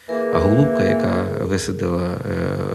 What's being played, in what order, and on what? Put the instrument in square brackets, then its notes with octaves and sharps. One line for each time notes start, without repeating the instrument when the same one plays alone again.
[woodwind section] E3 A#3 [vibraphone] G#4 A#4